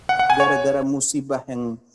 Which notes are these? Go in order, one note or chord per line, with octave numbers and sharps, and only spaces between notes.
F#5
F#5
G#5
C#5